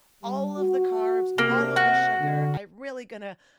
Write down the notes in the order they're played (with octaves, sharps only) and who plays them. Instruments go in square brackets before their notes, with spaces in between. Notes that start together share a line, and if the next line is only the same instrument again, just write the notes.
[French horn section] G3
F#4
[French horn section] C3 [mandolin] A#3
[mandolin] F#4
[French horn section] D3